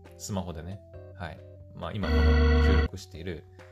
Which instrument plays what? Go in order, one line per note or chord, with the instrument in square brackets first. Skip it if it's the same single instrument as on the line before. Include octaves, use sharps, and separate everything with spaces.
[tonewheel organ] D2 B3 A#4 E5 C#6 F#6